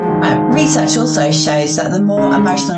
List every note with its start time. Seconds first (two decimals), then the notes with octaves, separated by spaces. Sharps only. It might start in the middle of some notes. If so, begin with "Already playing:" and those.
Already playing: F3 F#3 G#3 A#3 D#4
0.08 D#3
0.30 F3
0.50 D#3
2.17 C#3
2.38 C#3